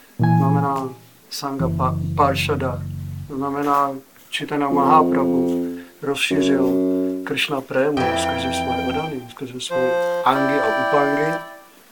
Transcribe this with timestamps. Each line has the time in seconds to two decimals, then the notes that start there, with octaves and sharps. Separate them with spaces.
0.19 A#2 E3 G#5
1.60 F#1 E3
4.72 F2
6.31 F#2
7.97 F2 E3 G5
9.70 F3 C5
10.35 E4 D5 G5